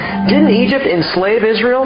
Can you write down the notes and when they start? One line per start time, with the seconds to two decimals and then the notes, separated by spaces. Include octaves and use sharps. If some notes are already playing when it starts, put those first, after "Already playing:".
Already playing: G3 C5 F5
0.09 G5 A5
0.25 B2
0.37 C5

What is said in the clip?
didn't Egypt enslave Israel?